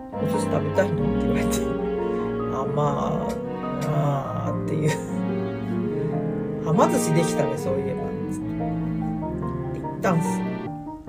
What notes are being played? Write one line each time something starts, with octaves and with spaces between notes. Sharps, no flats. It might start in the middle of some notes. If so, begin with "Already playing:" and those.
G2 E3 A3 C4 B4
A#4
G#4
G#4
B1 A#2 G3 A#3 C#4 G#4
A#1 A#2 F#3 A#3 C#4 G#4
A4
G#4
C2 A#2 F#3 A3 C#4 A4
B4
B4
A#4
B4
C#3 F#3 B3 D#4 F#4 A#4
A1 A2 F3
G4
A#4
A4
G#4
A2 F#3 A#3 C#4
G#4
E2 C3 D#3 G#3 A4
A4
A#2 F3 A#3 D#4 G4 G#4
G#4
A4
A4
A#4
G#1 G2 D3 F#3 B3 G#4
G#4
A4
D#4
A#1 A2 E3 A3 C#4
D2 C3 F3 F4
F4
E4
B2 F#3 A3 D4 G4